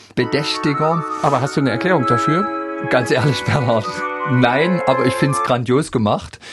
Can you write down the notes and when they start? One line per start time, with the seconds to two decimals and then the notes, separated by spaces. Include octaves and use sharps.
0.16 D#4 F#4 A4 B5
0.54 C#6
0.66 F6
0.74 E6
0.82 D#6
0.90 D#4 F#4 A4 D6
1.08 D#6
1.26 D#6
1.45 F6
1.63 C#4 E4 G#4 F6
1.99 E6
2.36 C#4 E4 G#4
3.09 D4 F#4 B4
3.82 D4 F#4 B4 D#6
4.01 D6
4.19 C6
4.37 B5
4.55 C#4 F4 A4 C5 B5
4.92 C6
5.28 C#4 F4 A4 D6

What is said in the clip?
bedächtiger. Aber hast du eine Erklärung dafür? Ganz ehrlich, Bernhard, Nein, aber ich find's grandios gemacht.